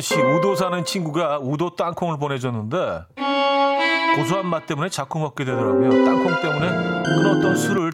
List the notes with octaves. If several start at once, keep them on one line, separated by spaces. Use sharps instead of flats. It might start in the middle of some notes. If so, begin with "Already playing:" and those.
C5
C#4
E4
C4 C#4 G4 A#4 C5
B4
B3 C4 F4 F5
F#2 A#2 D3 F3 G#3 A#3 E4
D#3 F3 C4 D#4 F4 G#4 F#6 G6
A#2 F#4 G6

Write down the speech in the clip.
씨, 우도 사는 친구가 우도 땅콩을 보내줬는데, 고소한 맛 때문에 자꾸 먹게 되더라고요. 땅콩 때문에 끊었던 술을